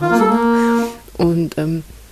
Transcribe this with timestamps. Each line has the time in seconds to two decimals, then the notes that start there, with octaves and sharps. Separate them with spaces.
0.02 F4
0.10 A#3
0.19 A4
0.28 A#3